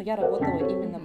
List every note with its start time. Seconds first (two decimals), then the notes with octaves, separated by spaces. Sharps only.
0.20 F#4 A4 A#4 C5 D5 F#5
0.39 A#1 F2 C#3 G5 A5 B6
0.60 C4 F#4 A4 C#5